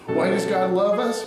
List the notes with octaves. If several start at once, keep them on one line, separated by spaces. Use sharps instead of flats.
B2 F#3 A3 C#4 A4
G#4
A4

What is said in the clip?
Why does God love us?